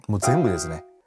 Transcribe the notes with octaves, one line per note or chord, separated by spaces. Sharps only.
E4 F#4 F5 G5 D#6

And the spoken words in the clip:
もう全部ですね。